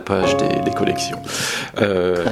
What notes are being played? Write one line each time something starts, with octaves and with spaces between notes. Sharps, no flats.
G2 C#3 F4 G#4 C#5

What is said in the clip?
page des, collections. on